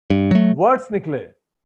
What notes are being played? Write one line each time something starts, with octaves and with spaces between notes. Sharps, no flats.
G2
F#3 A3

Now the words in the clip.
वर्ड्स निकले।